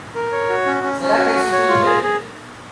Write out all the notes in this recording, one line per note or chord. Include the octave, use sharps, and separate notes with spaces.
A#4
C#5
F#4
C#4
C#4
C#4
F#4
F#4
C#5
F4
G#4
G#4